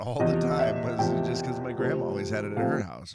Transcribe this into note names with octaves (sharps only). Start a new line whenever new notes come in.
E2 C3 F3 D#5
E5
E2 C3 F3 G5
C3 F3 A3 C4
C3 F3 A3 C4 F5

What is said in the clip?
all the time was just because my grandma always had it at her house.